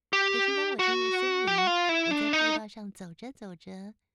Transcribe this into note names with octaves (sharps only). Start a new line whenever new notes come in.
G4
F#4
G4
F#4
F4
E4
D4
D#4